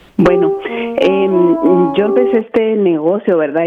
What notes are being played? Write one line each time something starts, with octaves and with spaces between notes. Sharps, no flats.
G4
A#3
C#4
E4
C#4
G4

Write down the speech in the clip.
Bueno, Eh, yo empecé este negocio, ¿verdad?